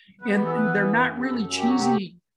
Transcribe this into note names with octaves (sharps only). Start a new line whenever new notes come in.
B3 B4
G4
E3
A4
B3 B4
E3
F#2
F#2
G4
F#2 A4
F#2
F#3 G4
F#4
C3 G4